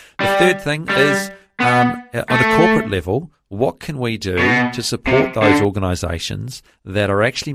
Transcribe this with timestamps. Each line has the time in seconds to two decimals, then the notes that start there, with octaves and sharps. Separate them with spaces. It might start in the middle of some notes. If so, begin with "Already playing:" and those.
0.20 G3
0.90 G3
1.60 B3
2.30 A3
4.39 B2
5.07 C3
5.43 D3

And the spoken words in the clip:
The third thing is um, on a corporate level, what can we do to support those organisations that are actually